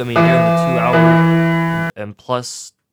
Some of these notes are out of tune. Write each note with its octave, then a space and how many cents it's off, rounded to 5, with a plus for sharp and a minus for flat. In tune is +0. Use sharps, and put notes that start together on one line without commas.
E3 +35
E3 +10